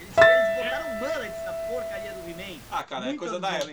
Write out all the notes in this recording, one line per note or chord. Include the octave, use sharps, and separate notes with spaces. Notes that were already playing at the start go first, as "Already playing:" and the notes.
E5 A6